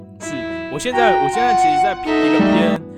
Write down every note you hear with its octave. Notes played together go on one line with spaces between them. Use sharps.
E4
F#4 G5 A#5
F4 F#5
D#4 A4 E5
G3 A3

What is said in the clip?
是我现在，我现在其实在一个偏